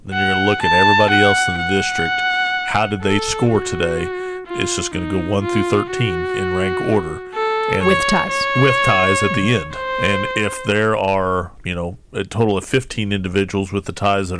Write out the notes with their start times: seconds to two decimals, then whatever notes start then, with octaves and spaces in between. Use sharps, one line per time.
0.14 F#5
0.62 A5
1.11 F#5
1.58 F#5
3.03 A4
3.50 F#4
4.46 F4
4.94 D#4
5.42 F4
5.91 F#4
7.35 A4
7.83 C#5
8.30 C#5
9.75 C5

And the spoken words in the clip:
then you're going to look at everybody else in the district how did they score today it's just going to go 1 through 13 in rank order and with ties. with ties at the mm-hmm. end. And if there are, you know, a total of 15 individuals with the ties that